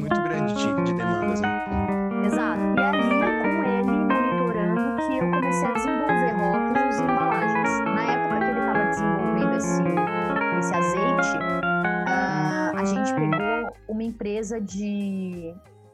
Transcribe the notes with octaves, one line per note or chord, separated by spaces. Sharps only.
F4
G#3
C#4
F3
F4
G#3
D#4 F#5
G3
G3
A#3
D#4
G3
G3 F5
D#5
A#3
D5
D#4 G#4
A4
G3 A#4
G3
A#3
D#4 C5
F3
F3
A#3
D#4
F3
C5
F3 B4
A#3
A4
D#4
F3 G#4
F3
A#3
C#4 G#4
E3
G4
E3
A4
A3 G#4
B4
C#4 A#4
E3 A4
E3 G#4
A3
G4
C#4
E3 G#4
E3
A3
C#4
F3
F3
G#4
G#3 A4
C#4
A4
A#4
F3
F3 C5
G#3 C#5
C#4 F5
F3 E5
F3 F5
G#3 F#5
C4 F#5
D#3
D#4
G3
C4
D#3
E5
D#4 F5